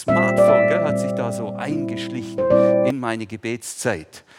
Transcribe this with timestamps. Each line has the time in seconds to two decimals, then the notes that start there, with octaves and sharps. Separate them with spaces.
0.08 A#2 G3 C4 E5
0.38 D5
0.48 E5
0.89 A#2 G3 C4
1.70 A#2 G3 C4 E4
2.38 C5
2.50 A#2 G3 C4 E4 D5